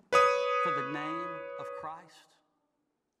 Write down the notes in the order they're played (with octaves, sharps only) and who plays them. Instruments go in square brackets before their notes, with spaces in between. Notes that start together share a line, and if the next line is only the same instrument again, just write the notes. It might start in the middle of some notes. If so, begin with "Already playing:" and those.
[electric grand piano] B4 C#5 D#6